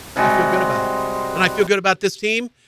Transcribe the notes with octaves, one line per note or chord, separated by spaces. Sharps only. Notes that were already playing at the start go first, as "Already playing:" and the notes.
C3 G3 G#3 F#4